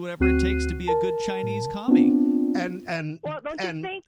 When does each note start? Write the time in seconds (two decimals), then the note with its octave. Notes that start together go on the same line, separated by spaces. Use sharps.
0.20 D2 C4 F#4 F#6 C7 D#7
0.88 A#4 A5
1.88 B3 C4 D4 F4